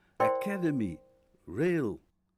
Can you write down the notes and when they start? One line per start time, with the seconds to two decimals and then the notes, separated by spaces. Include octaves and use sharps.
0.20 E4 A#4 C5 D5 G5 C6